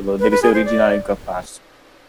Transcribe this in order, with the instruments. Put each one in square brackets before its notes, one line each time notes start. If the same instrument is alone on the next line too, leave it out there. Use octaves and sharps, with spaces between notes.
[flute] B4
B4
G#4
C5
D5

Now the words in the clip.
l'episodio originale in cui è apparso.